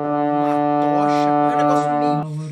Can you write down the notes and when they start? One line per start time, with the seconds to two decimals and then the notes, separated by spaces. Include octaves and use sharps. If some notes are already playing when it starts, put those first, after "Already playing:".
Already playing: D3
1.52 D3
1.82 D3